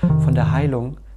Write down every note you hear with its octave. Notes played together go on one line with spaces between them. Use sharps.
F3
F2 C3 D#3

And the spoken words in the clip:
von der Heilung,